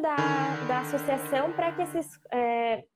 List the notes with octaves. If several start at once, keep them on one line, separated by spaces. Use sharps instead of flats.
D3 D#3 B5